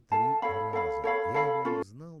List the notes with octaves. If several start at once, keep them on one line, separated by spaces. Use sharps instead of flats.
A4 F5 A5
A4 C#5 F5 B5
A4 C#5 F5 B5
A4 C#5 F5 B5
A4 C#5 F5 B5
C#4 F4 A4